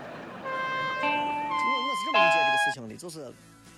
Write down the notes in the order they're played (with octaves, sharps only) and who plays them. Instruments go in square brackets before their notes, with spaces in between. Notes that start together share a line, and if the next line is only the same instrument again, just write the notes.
[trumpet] C5
[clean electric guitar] D4
[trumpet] C6
[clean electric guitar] E5 C6 [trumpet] G#5